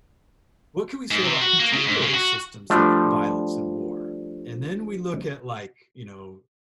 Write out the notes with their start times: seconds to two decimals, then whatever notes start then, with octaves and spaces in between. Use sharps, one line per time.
1.11 G#2
1.24 C3
1.41 F#4
1.60 A#3
1.73 C#3
1.86 G#2
2.02 C#3
2.14 F#4
2.70 F3 G3 A3 D4